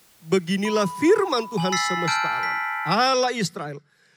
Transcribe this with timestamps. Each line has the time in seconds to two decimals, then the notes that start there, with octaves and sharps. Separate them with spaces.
0.65 B5
1.58 G#5 F#7
1.72 E6 A6 B6 C7
2.08 A5 E6 F6 G6 D7
2.43 B6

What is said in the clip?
Beginilah firman Tuhan semesta alam. Allah Israel.